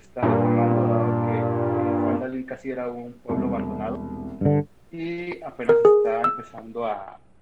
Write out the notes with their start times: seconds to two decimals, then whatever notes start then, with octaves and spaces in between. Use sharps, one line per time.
0.23 G2 A#2
3.29 E1 C2
4.41 G2 D3
5.69 A#4
5.85 G#4
6.24 E6